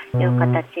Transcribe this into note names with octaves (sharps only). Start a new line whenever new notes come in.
B2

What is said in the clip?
いう形